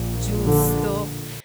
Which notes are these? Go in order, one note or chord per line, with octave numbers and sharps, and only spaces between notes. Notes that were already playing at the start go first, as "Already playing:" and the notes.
Already playing: A#1 A#2
D3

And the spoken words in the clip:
Giusto.